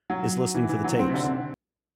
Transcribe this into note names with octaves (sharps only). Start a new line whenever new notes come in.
F#3
E3
E3
F#3
C4
C3
D3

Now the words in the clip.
is listening to the tapes.